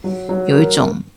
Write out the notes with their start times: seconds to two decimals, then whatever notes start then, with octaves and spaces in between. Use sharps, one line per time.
0.04 F#3
0.29 F#3
0.54 A#4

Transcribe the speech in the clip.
有一种。